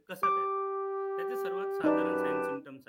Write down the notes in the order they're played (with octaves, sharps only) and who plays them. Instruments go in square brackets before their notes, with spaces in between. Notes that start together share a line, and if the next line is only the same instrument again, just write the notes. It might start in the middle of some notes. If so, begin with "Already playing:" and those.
[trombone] G4 [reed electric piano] D6
[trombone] F#2 [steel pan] D#4 D5 [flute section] G4 B4 A5